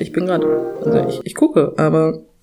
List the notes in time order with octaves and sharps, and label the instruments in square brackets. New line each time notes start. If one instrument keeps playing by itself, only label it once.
[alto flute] D#4
D#4
[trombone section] C2 C3 D#3 [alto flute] F4
[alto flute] G4
C5
[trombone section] D2 C3 F3 [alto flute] A#4
[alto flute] G#4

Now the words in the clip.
Ich bin gerade, also ich, ich gucke, aber